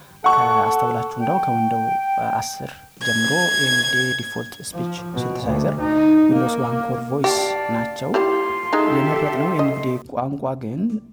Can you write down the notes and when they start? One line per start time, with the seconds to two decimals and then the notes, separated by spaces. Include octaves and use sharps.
0.24 A4 F#5 C#6
1.21 G5
3.03 G#6
4.73 F3
5.14 B2
5.44 D2
5.80 D#4
6.33 A#3
7.24 G4 D5 F5 A5
8.14 G3 A#3 E4 F4 G4 C6
8.73 G#3 D#4 G4 A4 E5
9.59 D#5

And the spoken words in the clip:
ከአስተውላችሁ እንዳው ከ Window 10 ጀምሮ የ NVDA default speech synthesizer Windows OneCore voice ናቸው። የመረጥነው የ NVDA ቋንቋ ግን